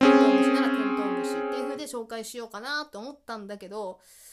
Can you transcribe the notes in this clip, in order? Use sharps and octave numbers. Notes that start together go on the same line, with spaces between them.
C4 C#4 G#4